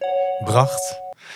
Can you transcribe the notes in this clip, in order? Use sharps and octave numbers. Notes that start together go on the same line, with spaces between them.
C#5 F#5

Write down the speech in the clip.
bracht.